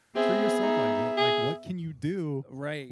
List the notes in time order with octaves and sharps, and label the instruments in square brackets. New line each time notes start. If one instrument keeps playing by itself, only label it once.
[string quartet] B3 [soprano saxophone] C4 [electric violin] G#4 [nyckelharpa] E5
[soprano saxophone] D#4 [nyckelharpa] E5
[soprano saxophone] G#4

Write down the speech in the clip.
for yourself? Like what like what can you do Right.